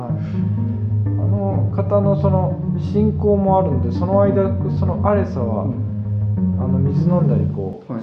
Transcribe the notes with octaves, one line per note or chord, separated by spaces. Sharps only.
G#2 D#3
G#2
F#3
G#2
G#2 A#3
G#2
G#2
G#2 D4
G#2
G#2
G#2 F3
G#2
G#2
D3 D#3
F#2
D3
D3 F3
F#3
F#2
F3
F#2 D3
F2
F2
F2
F#2 D#3
F#2
B3
F#2
G#2 D4
G#2 B3
G#2 A#3
F#2 A#3
D3
A#3
F#2
A#3
F#2 G#3
F#2
A#3
F#2
G#2 G#3
G#2
G#2
G#2
G#2
G#2
F#2 F#3
F#2
F#3
F#2
D3 F#3
F3
D3
F#3
D3 G#3
F#2